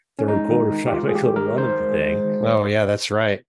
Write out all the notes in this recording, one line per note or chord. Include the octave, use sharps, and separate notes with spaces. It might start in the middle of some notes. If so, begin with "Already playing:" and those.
C#4
G#3 D#4
D#3
D#3
G4
G#3 F4
G#4
G#3 G4
D#3 A#4
D#3 C5
G#3
G#3
D#3